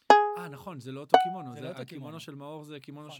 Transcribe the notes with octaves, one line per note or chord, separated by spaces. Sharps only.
G#4
F#5